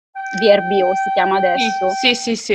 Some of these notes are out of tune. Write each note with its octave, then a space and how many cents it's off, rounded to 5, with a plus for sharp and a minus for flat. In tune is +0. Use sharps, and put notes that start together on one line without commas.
G5 -20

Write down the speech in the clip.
VRBO si chiama adesso. Sì, sì, sì.